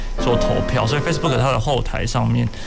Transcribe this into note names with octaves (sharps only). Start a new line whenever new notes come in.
F2 D3 F#3 A3 C4 D5
D#5
D#5
D#5
D3 G3 B3 D4
E5